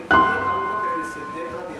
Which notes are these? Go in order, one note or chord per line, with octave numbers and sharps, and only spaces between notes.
C6 F#6